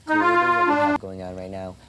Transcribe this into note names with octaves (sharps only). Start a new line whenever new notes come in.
D#4
F4
D4